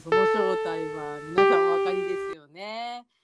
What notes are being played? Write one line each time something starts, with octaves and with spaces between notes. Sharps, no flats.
A4
G4